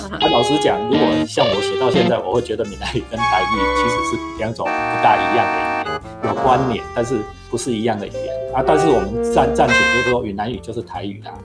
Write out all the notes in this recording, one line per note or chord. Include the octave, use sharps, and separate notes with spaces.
G#4
A#3 D#4
C#5 D5
G4
F#3 F4
G#5 C#6
D4 B4
E4
A#3 D#4 F#4 G5 A5
D#2 G#4 F#6
A2
C#3 A3 A#3 C4 A4 D5
A#2 C#3 F#3 G#3 A#3
G4
F#4 G4
A#3
C5